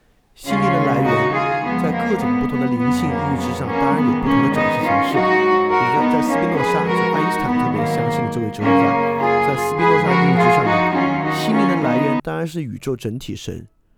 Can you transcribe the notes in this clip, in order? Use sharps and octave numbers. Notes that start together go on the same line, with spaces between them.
D#2 C#3 G#3 C#4 F4
D#4 F#4
F4 G#4
F2 F3 G#3 B3
A#3
B3
B3
F2 C#3 F#3 B3
A#3
B3
A#3 C#4
G#2 D#3 G#3 B3
A#3 C#4
B3 D#4
C#4 F4
G#2 F#3 D#4 F#4
F#4 A#4
B3 D#4
F2 F3 G#3 A#3 C#4
G#4 B4
F#4 A#4
D#4 F#4
G#2 D#3 F#3 B3
A#3
F#2 C#3 F#3 A#3 C#4
F4 G#4
F2 F3 G#3 G#4 B4
F#4 A#4
F4 G#4
D#4 F#4
D#2 D#3 F#3 C#4 F4
D#4 F#4
C#4 F4
B3 D#4